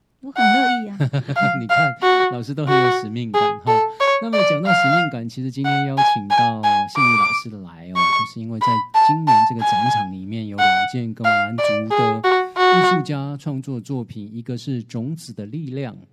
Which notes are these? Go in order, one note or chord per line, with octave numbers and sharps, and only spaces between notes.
F#5
F5
F5
F#4
F#4
G#4
A4
C#5
D5
F5
F#5
G#5
G#5
G#5
D6
C#6
B5
A5
A5
G#5
F#5
F5
D5
G#4
F#4
F#4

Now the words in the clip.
我很乐意啊。你看，老师都很有使命感哈。那么讲到使命感，其实今天邀请到信宇老师来哦，就是因为在今年这个展场里面有两件格马兰族的艺术家创作作品，一个是《种子的力量》，